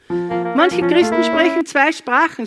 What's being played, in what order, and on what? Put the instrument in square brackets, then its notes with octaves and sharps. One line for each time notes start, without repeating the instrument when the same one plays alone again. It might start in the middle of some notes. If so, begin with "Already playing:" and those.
[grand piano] F3
[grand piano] F3 [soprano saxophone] A#3
[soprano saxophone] A#3
C#4
[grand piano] F3 [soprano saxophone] A#3
[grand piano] F3 [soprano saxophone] C#4
[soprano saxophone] D4
[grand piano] A3 [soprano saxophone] F4
[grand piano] A#3 [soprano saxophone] E4
[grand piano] C#4